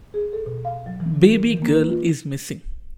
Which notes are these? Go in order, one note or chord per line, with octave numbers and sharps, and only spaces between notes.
G#4
A4
B2
F5
F#3
E3
E4
A#4
E3
A#3
B4
F4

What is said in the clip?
బేబీ గర్ల్ ఈజ్ మిస్సింగ్